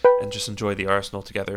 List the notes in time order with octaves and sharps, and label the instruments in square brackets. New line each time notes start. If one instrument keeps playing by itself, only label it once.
[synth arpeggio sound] B4 G5 B5